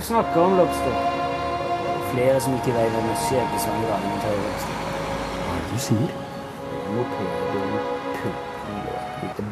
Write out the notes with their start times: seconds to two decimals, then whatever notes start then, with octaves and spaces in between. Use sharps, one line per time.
0.14 C#4 F4 B4 F5
2.28 A#3 D#4 A#4 F5 G#5
4.43 C#4 G#4 C#5
6.57 C#4 F4 G#4 B4
8.70 G#4 D#5 F#5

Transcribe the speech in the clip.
snakke om, Lobster. Det var jo flere som gikk i vei denne skjebnesvange dagen min til høyre. Hva er det du sier? Det var en moped og en puddel og et lite